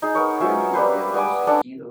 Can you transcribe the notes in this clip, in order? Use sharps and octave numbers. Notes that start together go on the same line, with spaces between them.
D#4 G#4
B3 A#4 C#5
F#3 C#4 F4 E5
G3 A#3 B4 C5
B3 D5 G#5 D6
C#4 D4 A4 A5